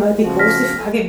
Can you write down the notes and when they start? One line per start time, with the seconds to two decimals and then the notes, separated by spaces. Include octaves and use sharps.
0.23 C#3 F3 F#4
0.39 F6 A#6 B6
0.78 A4 G#5